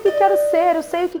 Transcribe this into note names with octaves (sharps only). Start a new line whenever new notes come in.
D5 D#5